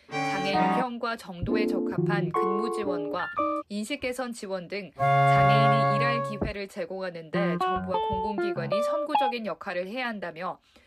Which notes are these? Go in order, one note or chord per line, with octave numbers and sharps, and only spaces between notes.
D3 C#4 G5
F3 G3 C#4 D#4 F#5
A#3 C4 D4 F4 A4
D#3 F3 F4 F#4
F4 G#4 A4 F#5 C6 C#6
D4 G#4 D5
F6 A6
D#4 D5 D6 D#6
C#3 C#5 F5
F3
F#4
F#2
A4
F4
C#2
D5
G#5